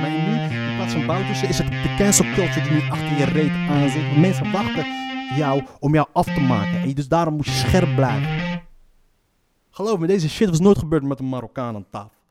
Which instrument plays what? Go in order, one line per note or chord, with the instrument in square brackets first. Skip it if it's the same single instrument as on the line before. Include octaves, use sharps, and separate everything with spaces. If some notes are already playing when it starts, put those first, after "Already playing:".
Already playing: [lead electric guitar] D#3
A#2
C3
C3
A#2
C3
D#3
F3
C#3
C3
G#3
A#3
C4
F3
C3
C#3
D#3
F3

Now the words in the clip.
Maar nu, in plaats van Boutersen, is het de cancel culture die nu achter je reet aan zit. Want mensen wachten jou om jou af te maken. En dus daarom moet je scherp blijven. Geloof me, deze shit was nooit gebeurd met een Marokkaan aan tafel.